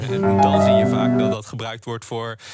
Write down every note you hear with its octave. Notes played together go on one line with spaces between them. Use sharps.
G3
G2
G2 G#5
G3 D#5
E5
G3
B2
B2
G3